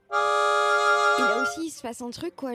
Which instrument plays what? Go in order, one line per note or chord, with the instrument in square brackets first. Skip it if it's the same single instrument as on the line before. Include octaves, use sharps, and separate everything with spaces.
[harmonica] G#4 D5 F5